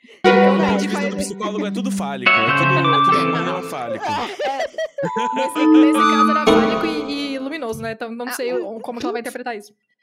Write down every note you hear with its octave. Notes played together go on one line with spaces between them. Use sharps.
G3 F#4 A#4 B4
F#4 C#5 E5
C#3 C5 G6
D6
E3 C4 A4
A5 B5
D#4 A4
A3 D6 D#6 F#6
A3 C4 D#4 E4 A#4